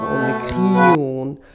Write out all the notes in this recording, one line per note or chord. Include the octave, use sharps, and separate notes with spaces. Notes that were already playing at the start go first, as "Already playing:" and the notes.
Already playing: A3
B2
B2
C#3 B4